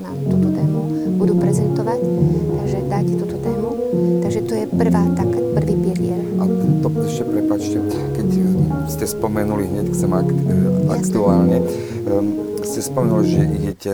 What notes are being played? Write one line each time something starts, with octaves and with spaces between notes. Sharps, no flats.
C#3
F#2
D#4
D#3
A#3
D#4
F#3
F3
C#3
A#2
C#4
B3
F3
D#2
G#3
C#2
B2
C#3
F3
G#3
C#2
A#3
A#3
B3
F3
B3
A#2
B2
C#4
F2
F2
C#4
A#2
B3
D#2
F3
F3
A#2
G#3
F#3
A#3
D#3
D#3
A#3
B2
D#4
D#4
G#2
G#2
C#2
C#2
F#3
F#3
D#2
C#4
G#3
G#3
C#2
C#2
C#4
C#2
F3
F3
C#3
C#3
F#2
B3
D#3
F#3
G#3
F2
B3
G#3
A#2
A#2
D#4
D#4
G#3
G#3
C#4
C#3
F3
D#4
D#2
G#3